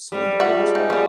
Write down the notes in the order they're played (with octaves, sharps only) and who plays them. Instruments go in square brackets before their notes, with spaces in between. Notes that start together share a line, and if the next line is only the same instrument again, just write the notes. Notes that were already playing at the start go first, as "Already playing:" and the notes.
[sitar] G3 [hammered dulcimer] C4 F#5
[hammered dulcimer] A3 F4 [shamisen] E5 F#5
[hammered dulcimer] G#3 C4 G#4
[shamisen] D#4
[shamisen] F3 A#3 [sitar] G3